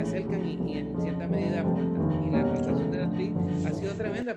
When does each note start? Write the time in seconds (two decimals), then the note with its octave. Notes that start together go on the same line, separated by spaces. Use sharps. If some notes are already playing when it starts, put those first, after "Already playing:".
Already playing: A#1 A2 E3 G#3 C#4
0.26 D2 C3 F3 G#3
0.60 C2 B2 F#3 A3 D4
0.94 F2 C#3 F3
1.29 G1 F2 D3 G3
1.64 C#2 C3 F3 A3 C4
1.97 F1 D#2 D#3
2.33 B2 G3 A#3 C#4
2.67 C#2 C#3 E3 A3 C#4
3.00 A2 F3 A3 D4
3.35 G1 F#2 D3 F3
3.69 A1 A2 F3
4.04 B2 G#3 C#4 E4 G4